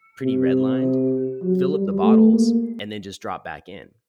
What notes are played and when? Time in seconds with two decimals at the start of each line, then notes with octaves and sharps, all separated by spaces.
0.22 C3
1.43 F#3
1.73 G3
2.03 A3
2.33 A#3